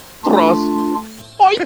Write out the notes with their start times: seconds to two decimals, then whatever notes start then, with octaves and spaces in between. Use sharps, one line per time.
0.24 A3 D4 F4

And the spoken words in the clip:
Tross,